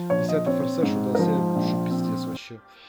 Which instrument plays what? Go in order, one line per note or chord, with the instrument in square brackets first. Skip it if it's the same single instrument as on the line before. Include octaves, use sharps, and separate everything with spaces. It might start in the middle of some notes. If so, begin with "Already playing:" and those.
Already playing: [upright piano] F3
A#1 C#5
D#5
C4 C#5
G#2
A#4
F3 C5
A#1
C4